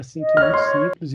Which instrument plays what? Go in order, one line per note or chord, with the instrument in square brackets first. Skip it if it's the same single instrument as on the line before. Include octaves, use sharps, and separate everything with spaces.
[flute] D#5
[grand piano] F6
[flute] C#5
[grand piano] C6
[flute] C#5